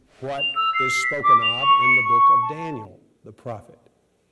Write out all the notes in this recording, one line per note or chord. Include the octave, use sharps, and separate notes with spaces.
F7
E6
C7
B6
D6
F7
C#6
C#7
C#6
A5